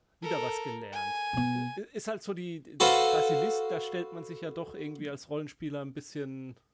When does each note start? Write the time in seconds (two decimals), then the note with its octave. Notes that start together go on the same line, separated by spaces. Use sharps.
0.22 A4 A#4
0.93 G#5
1.33 B2 B3
2.80 F#4 A4 B4 C5 F5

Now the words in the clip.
wieder was gelernt. Äh, ist halt so die, die Basilisk, da stellt man sich ja doch irgendwie als Rollenspieler ein bisschen